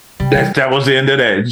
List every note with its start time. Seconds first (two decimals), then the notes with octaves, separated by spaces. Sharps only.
0.20 C3 G3
0.34 E3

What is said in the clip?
That that was the end of that.